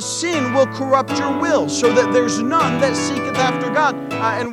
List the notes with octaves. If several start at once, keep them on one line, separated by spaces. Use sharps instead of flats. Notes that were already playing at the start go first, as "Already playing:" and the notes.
Already playing: A2 F#3 B3
A2 F#3 A3 D5
G2 F#3 C#4 E4
B2 G3 B3 D4 D5
G2 E3 G3 B3 E4 E5
D5
C#5
D5
C#3 E3 B3 E4 D5
A2 G3 B3 E5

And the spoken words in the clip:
sin will corrupt your will, so that there's none that seeketh after God. Uh, and